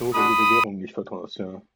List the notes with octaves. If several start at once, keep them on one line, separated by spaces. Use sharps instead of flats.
G#3 D4 F#4 B5 D#6